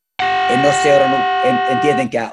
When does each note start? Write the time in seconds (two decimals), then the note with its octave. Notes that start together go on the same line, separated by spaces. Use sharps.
0.20 G4 F#5